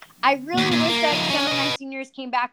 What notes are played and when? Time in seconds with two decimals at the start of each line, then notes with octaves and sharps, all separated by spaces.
0.58 D#2
0.72 A#2
0.89 A#3
1.12 F3 D#4
1.30 C#4
1.47 B4 D#5